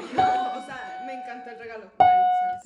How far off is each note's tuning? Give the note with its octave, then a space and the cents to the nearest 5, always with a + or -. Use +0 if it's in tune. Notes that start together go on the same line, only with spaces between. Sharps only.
F#5 +15
F#5 -30